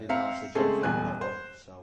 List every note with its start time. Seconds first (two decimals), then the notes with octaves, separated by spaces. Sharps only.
0.09 C4 E5 F5 A#5 C#7
0.55 C#3 G#3 A3 C4 G#4 A4
0.83 D#1 E2 G#5 F#6
1.21 C5